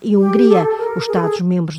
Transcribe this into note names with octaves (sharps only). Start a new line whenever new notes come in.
G4
A4
A#4
G#4
A4
G#4